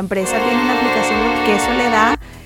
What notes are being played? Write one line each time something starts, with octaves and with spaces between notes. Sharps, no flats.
A#3 D4 F#4 A4 C5